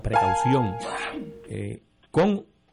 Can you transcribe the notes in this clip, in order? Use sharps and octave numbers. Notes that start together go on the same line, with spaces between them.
A#4 F5 G#5 A5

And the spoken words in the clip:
precaución con